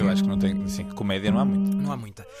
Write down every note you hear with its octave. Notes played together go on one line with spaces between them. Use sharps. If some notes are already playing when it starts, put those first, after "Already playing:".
G3
G3